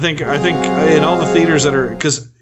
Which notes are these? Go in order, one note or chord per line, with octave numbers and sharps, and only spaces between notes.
F#3 G#3 C4 F#4 G#4 F5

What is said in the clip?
think I think in all the theaters that are because